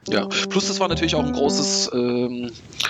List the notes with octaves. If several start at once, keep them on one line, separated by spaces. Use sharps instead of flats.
G3
G3
G3
D#2
B3
G3